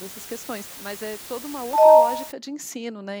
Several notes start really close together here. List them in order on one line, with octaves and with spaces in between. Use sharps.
A5 D#5 A#5